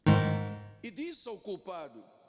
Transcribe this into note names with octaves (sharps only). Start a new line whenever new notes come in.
G#2 D#3